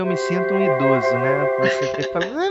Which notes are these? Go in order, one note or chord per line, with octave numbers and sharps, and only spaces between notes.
F#4 G4 C5 E5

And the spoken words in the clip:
eu me sinto um idoso, né? Você fala, não,